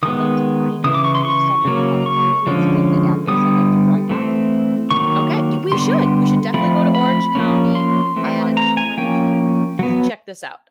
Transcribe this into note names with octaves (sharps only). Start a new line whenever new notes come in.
D#3 G#3 B3 D#6
C#3 E3 D#6
D6
C#6
C6
C#6
C#3 F#3 A#3 C#4
C#6
D3 F3 G#3 C#4
D3 G3 B3 D#6
E3 A3 C4
D#3 F#3 A#3 C#6
D3 G3 B3 C6
F3 A3 C4 B5
B5
F3 A#3 C#4
C6
E3 A3 C4
A#5
G#5
F3 A#3 C#4 G5
F#3 B3